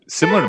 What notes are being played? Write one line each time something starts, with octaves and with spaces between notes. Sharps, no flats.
A4
B4